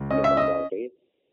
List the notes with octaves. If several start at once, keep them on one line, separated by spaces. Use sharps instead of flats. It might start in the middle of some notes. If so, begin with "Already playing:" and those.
Already playing: C#2
C#4 D#5
E5
D#5